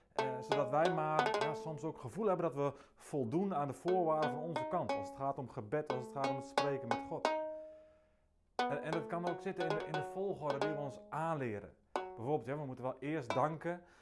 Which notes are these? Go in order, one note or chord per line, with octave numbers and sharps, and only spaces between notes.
A3
G#3
F#3
B3
A3
G#3
A3
A3
B3
D#4
C#4
A3
C#4
C#4
C#4
D#4
B3
A3
F#3
F#3
G#3
F#3
F#3
A3
G#3
F#3
E4